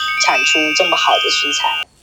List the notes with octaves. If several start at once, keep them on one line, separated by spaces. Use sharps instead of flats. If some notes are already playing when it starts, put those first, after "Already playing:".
Already playing: D#6 G6 F#7
C#7
D7
D#7
E7
F7
D#6 F#6 F#7
G7
F#7
F7
G7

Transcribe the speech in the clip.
产出这么好的食材。